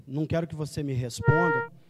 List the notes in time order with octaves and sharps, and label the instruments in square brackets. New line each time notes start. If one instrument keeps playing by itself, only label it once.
[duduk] A#4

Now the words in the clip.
Não quero que você me responda,